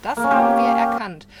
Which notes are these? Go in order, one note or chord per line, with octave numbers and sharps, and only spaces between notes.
A#3
C#4
G4